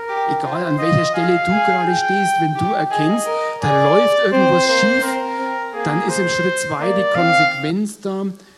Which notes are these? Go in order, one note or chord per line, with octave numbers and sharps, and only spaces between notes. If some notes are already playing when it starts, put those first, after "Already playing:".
Already playing: A#4
G4
F4 C5
F4 D#5
G#4 F5
G#4
G5
G4
G#4 D#5
A#4
G#4 D5
C4 C5
A#3 C5
C4 A#4
C4
A#3 G#4
C5
A#3 D5
C4 F5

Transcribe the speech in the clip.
Egal an welcher Stelle du gerade stehst, wenn du erkennst, da läuft irgendwas schief, dann ist im Schritt zwei die Konsequenz da,